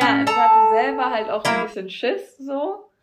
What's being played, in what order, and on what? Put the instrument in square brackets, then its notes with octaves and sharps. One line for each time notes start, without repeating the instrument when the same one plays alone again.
[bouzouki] C#4
A4 A5 A#5
F#3 A#3 E4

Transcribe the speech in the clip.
Ja, und hatte selber halt auch ein bisschen Schiss so.